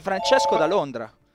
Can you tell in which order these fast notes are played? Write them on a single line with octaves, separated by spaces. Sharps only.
F5 E5 A5 C#5 D5